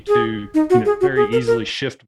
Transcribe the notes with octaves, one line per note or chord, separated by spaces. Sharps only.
G#4
D#4
F#4
G#4
F#4
G#4
A#4
A#4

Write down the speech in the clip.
to you know very easily shift